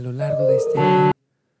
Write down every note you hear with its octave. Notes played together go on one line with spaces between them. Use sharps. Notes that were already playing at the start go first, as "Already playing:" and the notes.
D#5
D5
C5
A#4
A4
A#4
D3 F#3 A5